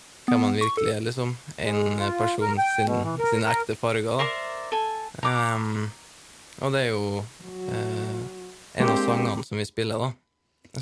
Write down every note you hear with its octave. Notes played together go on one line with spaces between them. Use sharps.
B3
C#6
A4
G#3
F4
A#4
G5
B2
E3
A#4
A#4
A#4 C5 D5 E5
A4 G#5
A#5 D6
F#3 F#4
G#3 A#3 C4 D4 G4